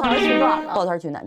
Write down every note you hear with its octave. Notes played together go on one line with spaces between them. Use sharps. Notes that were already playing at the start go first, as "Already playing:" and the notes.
B3
G#4
G4
D#4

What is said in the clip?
抱团取暖了抱团取暖。